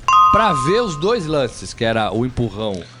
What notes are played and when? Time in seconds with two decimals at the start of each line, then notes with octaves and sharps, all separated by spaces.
0.08 C6 D#6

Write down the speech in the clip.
para ver os dois lances, que era o empurrão